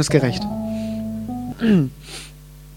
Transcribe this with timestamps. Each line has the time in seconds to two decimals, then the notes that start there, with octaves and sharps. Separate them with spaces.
0.09 D3
0.19 E3
0.29 F#3
0.40 G#3
0.50 G#2 A3
1.28 B3